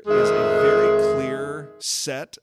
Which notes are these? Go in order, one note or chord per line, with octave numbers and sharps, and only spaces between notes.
F2 D#3 G#3 G#4 E5